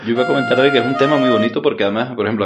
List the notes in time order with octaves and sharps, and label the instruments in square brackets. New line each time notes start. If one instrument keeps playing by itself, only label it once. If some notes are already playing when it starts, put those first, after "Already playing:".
[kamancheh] F5
[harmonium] D#5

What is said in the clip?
Yo iba a comentar hoy que es un tema muy bonito porque además, por ejemplo,